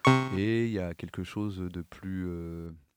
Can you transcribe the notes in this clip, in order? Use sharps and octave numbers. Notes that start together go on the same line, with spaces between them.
C3 C#6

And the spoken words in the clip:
Et il y a quelque chose de plus. euh,